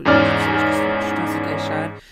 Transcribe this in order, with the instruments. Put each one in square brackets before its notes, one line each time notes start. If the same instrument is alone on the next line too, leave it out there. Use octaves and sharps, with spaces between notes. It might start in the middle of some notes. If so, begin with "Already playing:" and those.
[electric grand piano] E2 G#2 C#4 D5 F6